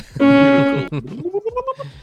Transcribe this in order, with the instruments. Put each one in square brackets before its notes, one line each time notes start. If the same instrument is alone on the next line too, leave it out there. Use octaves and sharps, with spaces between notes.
[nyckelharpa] C#4